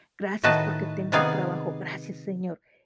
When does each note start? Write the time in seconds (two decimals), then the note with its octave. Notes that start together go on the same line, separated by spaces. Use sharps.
0.44 A2 D#3 F#4 B4 D#5 A5
1.12 C3 D#3 B3 G#4 D5 F5